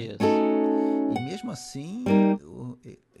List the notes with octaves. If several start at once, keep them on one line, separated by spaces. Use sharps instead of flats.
A3 C#4 D#4 F#4 A4
F#5
G3 A#3 D#4